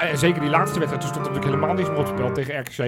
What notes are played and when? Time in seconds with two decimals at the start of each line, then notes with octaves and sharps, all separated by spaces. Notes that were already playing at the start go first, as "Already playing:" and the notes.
Already playing: F6
0.09 D3
0.24 F3
0.40 D3
0.56 G#3 D#6
0.72 D3
0.88 F3
1.04 D3
1.19 G3 D6
1.36 G2
1.51 D#3 D#6
1.67 D4
1.83 G3 D6
1.99 G2 C6
2.15 D#3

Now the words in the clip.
en zeker die laatste wedstrijd. Toen stond er natuurlijk helemaal niks meer op het spel tegen RKC.